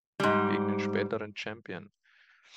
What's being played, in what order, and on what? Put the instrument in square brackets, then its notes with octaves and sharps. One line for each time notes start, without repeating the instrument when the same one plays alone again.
[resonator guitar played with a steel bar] G#2 G3